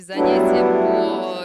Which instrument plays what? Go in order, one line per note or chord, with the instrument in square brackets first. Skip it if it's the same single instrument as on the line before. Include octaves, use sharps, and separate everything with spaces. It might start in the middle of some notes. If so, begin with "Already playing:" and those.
[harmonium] F#3 G3 A3 B3 D4 E4